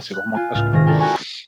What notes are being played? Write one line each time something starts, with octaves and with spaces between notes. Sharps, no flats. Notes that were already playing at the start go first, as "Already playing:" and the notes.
F#6
F4 G#5
C#2 A2 F6 A6
G#1 C3 D#3 G#4 A#6
D4 E4 A4 A#4 G5 G#5
F#4 A#4 G5 G#5 B5 C#6